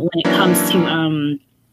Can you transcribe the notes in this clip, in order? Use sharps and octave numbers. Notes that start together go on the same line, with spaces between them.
E3 F#3 A#3 C#4 D4 E4